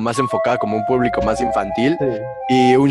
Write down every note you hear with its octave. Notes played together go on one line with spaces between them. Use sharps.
C#6
E5
F5
C#5
G5
E5
G#5
C5
G5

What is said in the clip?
más enfocada como un público más infantil. Y un